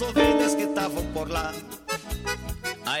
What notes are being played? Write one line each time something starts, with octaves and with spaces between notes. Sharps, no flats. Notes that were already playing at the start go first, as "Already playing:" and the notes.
D4 D#4 A4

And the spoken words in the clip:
ovelhas que estavam por lá? A